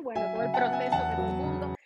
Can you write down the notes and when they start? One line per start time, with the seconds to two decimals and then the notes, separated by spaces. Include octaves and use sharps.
0.15 F#3 E5 G#5
0.35 E5 G#5
0.41 C#3
0.54 F#5 A5
0.67 B3
0.73 E5 G#5
0.92 E2 F#5 A5
1.17 F#3
1.43 C#3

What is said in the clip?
Bueno, todo el proceso que todo el mundo,